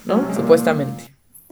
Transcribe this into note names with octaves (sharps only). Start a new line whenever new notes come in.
F#3
C#4
C3
G#3
A#2